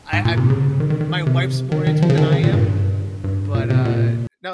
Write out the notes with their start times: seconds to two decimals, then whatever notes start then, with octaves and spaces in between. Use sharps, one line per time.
0.13 G#2
0.25 A#2
0.37 C3
0.50 C#3
0.80 D#3
0.90 D#3
1.01 D#3
1.27 C3
1.72 D#3
1.87 D#3
2.02 F3
2.10 C#3
2.17 D#3
2.32 C#3
2.43 A#2
2.53 G2
3.24 G2
3.55 A#2
3.70 C3
3.85 A#2